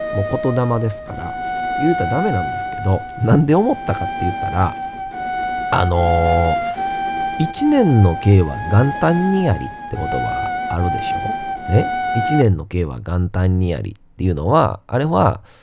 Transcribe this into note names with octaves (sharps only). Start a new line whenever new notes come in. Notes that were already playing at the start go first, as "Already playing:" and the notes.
Already playing: D#5
F#5
G5
F#5
F5
G5
G5
G#5
F#5
G5
F#5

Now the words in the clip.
もう言霊ですから、言うたらダメなんですけど、なんで思ったかって言ったら、あのー、一年の計は元旦にありって言葉あるでしょ？ね？一年の計は元旦にありっていうのは、あれは、